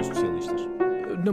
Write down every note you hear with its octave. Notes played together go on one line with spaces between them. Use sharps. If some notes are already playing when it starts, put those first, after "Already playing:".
Already playing: C3 F3 A3 C#4 F#4
F4
F4
F#4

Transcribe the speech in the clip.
os especialistas? Não